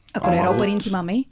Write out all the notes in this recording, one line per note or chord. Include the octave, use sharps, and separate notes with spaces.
E4 F5 A5
G4 B4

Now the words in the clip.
Acolo am erau părinții mamei?